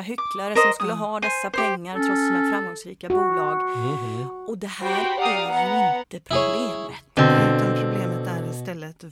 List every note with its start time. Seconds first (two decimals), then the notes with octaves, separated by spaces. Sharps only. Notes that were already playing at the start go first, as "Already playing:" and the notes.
0.18 D6
0.55 A#4 C5 D#5
0.80 D#6
1.22 C5 G#5
1.54 G4 C5
1.95 C#4 A4
3.10 F#4
4.81 F#4 G4 C5 G5 B5
5.20 G4 D5 F5 F#5 A#5 D#6
5.49 B3 F#5 A#5
6.31 E4 G#4 C#5
7.17 B2 D3 C4